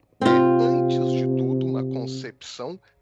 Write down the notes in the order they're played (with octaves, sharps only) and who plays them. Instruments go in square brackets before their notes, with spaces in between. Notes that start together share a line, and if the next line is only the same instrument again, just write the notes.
[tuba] C3 [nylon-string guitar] C4 F4